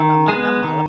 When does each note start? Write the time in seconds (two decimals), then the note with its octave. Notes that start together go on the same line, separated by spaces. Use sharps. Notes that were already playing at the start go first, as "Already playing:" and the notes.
Already playing: D#3
0.28 G#3 B3 G#4
0.64 D#3